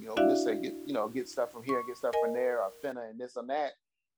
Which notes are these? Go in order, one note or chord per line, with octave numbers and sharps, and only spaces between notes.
D4 E4 F#4 D5 E5 F5
C#6
A#4 D#5 G#5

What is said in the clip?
You know, we'll say get, you know, get stuff from here, and get stuff from there, or finna and this and that.